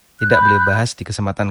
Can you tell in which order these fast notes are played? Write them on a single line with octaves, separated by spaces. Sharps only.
F#6 G6 B5